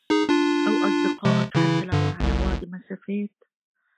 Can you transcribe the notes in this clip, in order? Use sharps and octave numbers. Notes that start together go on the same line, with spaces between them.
D#4 G#4
D4 F4
C3 F3 G#3
C#3 E3 E4
G2 D3
G1 C2